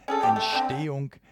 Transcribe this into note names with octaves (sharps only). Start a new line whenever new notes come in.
C#4 G#4 A4
C4 G4
A3
D3 C4
C#4